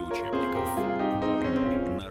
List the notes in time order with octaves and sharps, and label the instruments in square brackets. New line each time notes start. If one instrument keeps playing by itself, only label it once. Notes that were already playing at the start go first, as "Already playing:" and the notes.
Already playing: [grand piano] F4
[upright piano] A#4 C#5
[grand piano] C4 [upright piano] G#4 C5
[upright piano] G4 A#4
[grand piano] G3 [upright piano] F4 G#4
[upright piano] D#4 G4
[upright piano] C4 D#4 [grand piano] G#4
[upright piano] C4
C#4
C4
[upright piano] C#4 [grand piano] F4